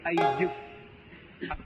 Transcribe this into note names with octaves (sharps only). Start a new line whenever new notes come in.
G#4 F5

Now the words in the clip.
ay jëf ak